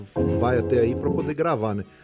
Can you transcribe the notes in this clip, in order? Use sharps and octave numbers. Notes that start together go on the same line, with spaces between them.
F#1 E2 C#3 E3 C5
C#3 F#3 A4